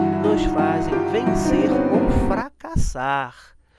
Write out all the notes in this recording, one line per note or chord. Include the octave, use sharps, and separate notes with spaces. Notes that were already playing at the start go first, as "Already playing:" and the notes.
Already playing: G1 G2 E3 E4 F#4
E4
D#4 F4
G1 G2 E3 E4 F#4
F4 G4
G1 G2 E3 E4 F#4
D#4
C4 D4
C4
B3 C#4
G1 G2 E3 A#3 C4